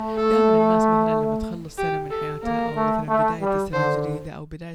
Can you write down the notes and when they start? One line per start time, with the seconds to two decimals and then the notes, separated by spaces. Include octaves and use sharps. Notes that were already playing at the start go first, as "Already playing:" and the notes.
Already playing: A3
0.16 A4
1.78 G4
2.10 A4
2.43 A#3 A#4
2.76 A3
3.08 A3
3.41 G3
3.72 D3 C5